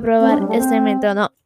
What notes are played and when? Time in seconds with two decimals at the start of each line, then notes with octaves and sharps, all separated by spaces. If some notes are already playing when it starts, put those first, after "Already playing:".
0.20 C4
0.30 D4
0.39 G3
0.48 A3
0.58 C4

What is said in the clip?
probar este método